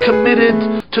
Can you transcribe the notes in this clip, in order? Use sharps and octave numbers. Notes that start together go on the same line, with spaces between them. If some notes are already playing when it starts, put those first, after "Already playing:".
B4
G#4
B3
B3
A3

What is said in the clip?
committed to